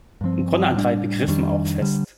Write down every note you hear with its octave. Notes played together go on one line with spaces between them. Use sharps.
G2 F3 C4
A2 G3 D4
F2 D#3 G3 D4
D3 G3